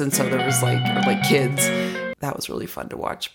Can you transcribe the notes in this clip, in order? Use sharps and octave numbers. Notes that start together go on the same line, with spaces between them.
F3 G#3 B3
F#5
B2 F5
F#5
G3 A#3 F#5
F#5
G5
C#3 F#5
F#3 A#3 C#5
C5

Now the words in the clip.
And so there was like or like kids that was really fun to watch.